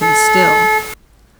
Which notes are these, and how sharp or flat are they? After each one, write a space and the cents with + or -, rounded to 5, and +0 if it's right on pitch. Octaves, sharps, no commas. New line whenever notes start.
A4 -30